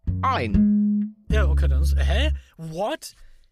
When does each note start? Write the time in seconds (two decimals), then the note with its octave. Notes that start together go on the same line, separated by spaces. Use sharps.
0.07 F#2
0.54 G#3
1.30 C#2